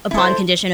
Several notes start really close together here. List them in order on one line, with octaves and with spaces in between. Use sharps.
E4 A4 C5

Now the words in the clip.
upon condition